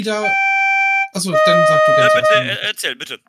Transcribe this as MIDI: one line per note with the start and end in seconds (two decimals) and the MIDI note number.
0.23 1.02 79
1.34 2.15 75
2.23 2.37 75